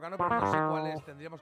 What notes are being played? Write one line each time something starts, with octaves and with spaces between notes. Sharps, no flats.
F3
A#3
G2
D#3